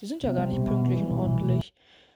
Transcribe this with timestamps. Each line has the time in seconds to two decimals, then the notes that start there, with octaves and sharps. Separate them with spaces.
0.23 C3 B3
0.38 G3
0.53 B2
0.66 B2
0.82 E3 B3
0.96 G3
1.11 B2
1.27 B2
1.41 A3